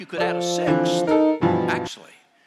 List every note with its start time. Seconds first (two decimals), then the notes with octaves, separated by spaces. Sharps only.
0.17 F3 A4 D5
0.67 D3 E3 C4
1.07 D#4 A4 A#4
1.41 G2 B2 E3 F3